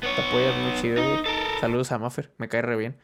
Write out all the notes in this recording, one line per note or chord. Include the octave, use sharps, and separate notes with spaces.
B3 C#5
D#4
A4 A#4